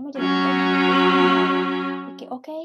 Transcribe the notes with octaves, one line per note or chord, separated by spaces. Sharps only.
F#3 C#4